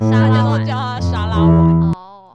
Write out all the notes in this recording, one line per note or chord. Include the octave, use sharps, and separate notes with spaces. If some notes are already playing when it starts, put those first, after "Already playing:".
Already playing: A2
F2
E2